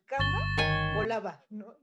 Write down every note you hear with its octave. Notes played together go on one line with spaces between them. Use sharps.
G1 C#6 A6 G7
D#3 C#5 G#5